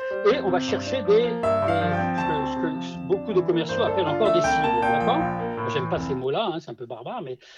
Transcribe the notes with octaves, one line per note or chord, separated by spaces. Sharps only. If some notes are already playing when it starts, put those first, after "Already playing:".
Already playing: C5
G3
F2
C3
G2
D4
F3
A#3
G2 E5
G2
F5
F3
G5
C4
D2 A5
C4
C3
F3
F2
D4
E3
A#3
G2 C5
D4 A4
D3 F4
A3 E5
C2 G5
A#3 A5
A#2 G5
F3 G5
A#1
A#3
A2
E3
F1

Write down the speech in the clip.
et on va chercher des, ce, que, beaucoup de commerciaux appellent encore des cibles, d'accord? Moi, j'aime pas ces mots-là, hein, c'est un peu barbare, mais